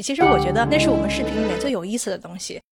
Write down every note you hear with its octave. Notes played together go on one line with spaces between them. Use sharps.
C#2 D3 G4 F#5
F#3 G#3 C#4 E4
D#4 A4 B4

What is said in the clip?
其实我觉得那是我们视频里面最有意思的东西。